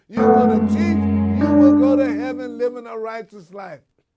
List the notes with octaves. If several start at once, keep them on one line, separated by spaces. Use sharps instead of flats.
F#2 G#3 A3 B3
D4